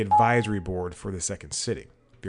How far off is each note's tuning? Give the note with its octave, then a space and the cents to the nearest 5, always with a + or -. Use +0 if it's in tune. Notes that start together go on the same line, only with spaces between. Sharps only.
G#5 +15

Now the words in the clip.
advisory board for the Second City, the